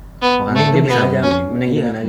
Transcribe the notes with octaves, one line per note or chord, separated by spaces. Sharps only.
B3
A3
B3
C#4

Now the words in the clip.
Orang Mending itu diemin bisa aja, bully. mending Iya, aja.